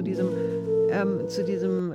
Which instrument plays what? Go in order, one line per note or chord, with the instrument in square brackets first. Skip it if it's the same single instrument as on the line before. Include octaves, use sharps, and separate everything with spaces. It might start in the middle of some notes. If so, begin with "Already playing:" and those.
Already playing: [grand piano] A2 F3 A#3 C#4
[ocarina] B4
A#4
A#4
A#4
A4
A#4
B4
B4
A#4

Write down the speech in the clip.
diesem, ähm, zu diesem,